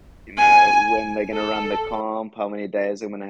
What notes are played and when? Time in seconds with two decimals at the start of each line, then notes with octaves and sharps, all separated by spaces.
0.37 G#5
1.34 A4